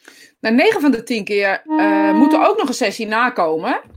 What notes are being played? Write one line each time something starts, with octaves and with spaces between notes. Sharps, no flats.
D#4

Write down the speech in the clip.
Nou, 9 van de 10 keer eh, moet er ook nog een sessie nakomen.